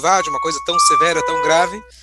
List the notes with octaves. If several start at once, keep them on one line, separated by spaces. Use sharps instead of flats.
C#6
D6
B4